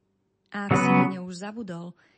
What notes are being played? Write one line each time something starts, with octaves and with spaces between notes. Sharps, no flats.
C#3 F#3 B3 F#4 B4